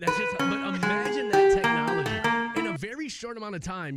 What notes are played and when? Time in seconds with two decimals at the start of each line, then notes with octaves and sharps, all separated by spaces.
0.07 B4
0.39 C#4
0.83 G#3
1.05 G#4
1.33 G4
1.64 A#3
1.88 G4
2.06 A3
2.24 A#3
2.56 E4